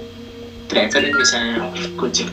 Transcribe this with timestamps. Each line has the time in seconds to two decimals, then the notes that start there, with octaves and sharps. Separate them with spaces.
0.92 A6
0.99 F7
1.06 A#6
1.13 F6
1.20 G#6